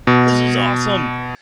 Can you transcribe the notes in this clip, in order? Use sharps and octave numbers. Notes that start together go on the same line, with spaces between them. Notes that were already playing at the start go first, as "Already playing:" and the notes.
B2